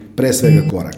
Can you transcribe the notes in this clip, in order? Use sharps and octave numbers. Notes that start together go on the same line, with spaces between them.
D#3